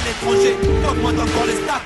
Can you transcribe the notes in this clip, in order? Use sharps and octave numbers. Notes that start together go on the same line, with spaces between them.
A#2 G4
G3
G2 A4
D#3
D3 A4
G3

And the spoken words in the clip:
l'étranger, augmente encore les stats.